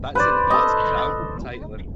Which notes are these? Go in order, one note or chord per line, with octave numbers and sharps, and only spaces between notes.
B4 C5 D5
A4 D#5